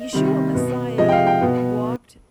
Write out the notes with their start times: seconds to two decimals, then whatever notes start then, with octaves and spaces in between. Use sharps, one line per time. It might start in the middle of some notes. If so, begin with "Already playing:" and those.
Already playing: D#5
0.13 C3 D#3 G3 C4
0.55 B2 B3
0.98 C3 F3 G#3 D#5
1.09 G5
1.12 F5
1.27 G5
1.41 B2 B3